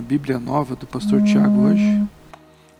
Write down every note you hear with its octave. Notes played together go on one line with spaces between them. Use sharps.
G#3